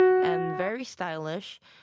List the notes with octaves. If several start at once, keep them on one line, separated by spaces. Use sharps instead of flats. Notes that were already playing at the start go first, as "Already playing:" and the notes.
Already playing: F#4